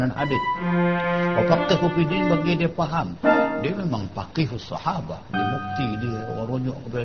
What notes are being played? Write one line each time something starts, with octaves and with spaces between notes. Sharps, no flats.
B5
F3
D4
D4
A#3 C#4 D#4 D#5 F5 A5
G2 F#5 D#6 G6